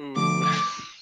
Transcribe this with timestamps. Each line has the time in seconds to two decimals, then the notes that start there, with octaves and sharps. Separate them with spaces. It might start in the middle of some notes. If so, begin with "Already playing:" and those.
0.16 D3 F3 A3 D6